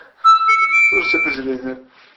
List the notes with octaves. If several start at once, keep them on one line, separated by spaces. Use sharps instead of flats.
E6
C#7
D7